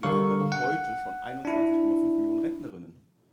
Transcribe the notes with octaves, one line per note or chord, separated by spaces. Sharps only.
D3 G3 A#4 F5 C#6
F#5
D4 E4